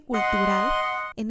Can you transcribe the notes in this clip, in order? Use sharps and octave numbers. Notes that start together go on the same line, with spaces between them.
D#5 F#5 C6